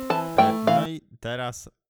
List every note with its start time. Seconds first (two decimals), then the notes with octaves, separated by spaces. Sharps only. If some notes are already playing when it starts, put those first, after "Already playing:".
Already playing: C4
0.10 E3 A5
0.38 A3 G5
0.67 E3 F5